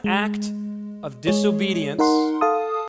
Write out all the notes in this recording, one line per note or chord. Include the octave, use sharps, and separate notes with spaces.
G#3
G#3 G#4 C#5
D#4 A#4 F#5 C6
A4 F5 A5 D#6